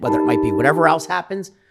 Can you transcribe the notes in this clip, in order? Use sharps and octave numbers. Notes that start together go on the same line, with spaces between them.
D#4 G4 A#4 A5 B5